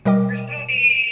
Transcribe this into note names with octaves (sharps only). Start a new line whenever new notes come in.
B2 G3 A#4 D#5 G5 D6